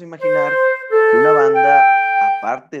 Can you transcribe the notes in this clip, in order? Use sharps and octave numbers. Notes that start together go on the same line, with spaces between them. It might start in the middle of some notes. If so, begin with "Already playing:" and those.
C5
A4
G5